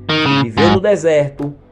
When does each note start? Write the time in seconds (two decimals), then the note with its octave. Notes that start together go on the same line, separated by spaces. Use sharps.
0.09 D#3
0.26 C#3
0.57 G#2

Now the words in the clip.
e viveu no deserto